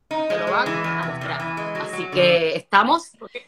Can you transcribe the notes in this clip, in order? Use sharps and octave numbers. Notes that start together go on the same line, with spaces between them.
D#4
G#3
G#3
E3
E2
C3
E2
E3
G#3
F#3
F#3
D3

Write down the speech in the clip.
te lo van a mostrar. Así que estamos